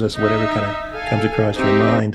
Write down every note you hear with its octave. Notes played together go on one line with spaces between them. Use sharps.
D#4 E5
A4 F5 G#5
C4 D#4 G4 E5